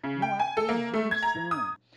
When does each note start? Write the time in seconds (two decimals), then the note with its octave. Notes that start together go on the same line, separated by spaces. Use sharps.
0.04 C#3
0.22 G5
0.40 G#5
0.57 A4
0.69 A#3
0.94 A3
1.11 G#6
1.23 A#5
1.51 D#6